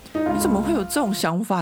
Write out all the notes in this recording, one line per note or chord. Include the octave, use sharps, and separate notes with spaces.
D#4
C#2 F4
C#2
C#2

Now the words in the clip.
你怎么会有这种想法？